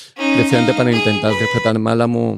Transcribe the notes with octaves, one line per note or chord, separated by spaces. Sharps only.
C#4 D#4
D#4 F5
G#4
B4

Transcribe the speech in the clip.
precisamente para intentar respetar más la